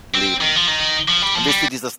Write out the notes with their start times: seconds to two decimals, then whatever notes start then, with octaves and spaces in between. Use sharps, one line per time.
0.14 C4
0.41 D#3
0.56 F3
0.68 D#3
1.08 F3
1.22 G3
1.35 F3
1.49 G3